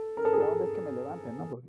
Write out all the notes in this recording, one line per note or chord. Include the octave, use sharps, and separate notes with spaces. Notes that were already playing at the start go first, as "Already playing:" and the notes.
Already playing: A4
A#4
A4
G#4
A4